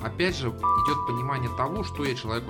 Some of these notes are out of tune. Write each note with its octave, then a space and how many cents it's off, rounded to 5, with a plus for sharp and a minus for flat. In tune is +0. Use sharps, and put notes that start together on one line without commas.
B5 +0 D6 +0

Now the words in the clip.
опять же идет понимание того, что я человеку